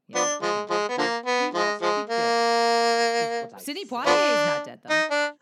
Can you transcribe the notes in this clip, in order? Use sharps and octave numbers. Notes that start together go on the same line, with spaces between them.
F3 B3 D4
F3 G#3
F3 G#3
B3
D3 F3 A#3
B3
F3 G#3
F3 G#3
A#3
F3 B3 D4
D#4
D4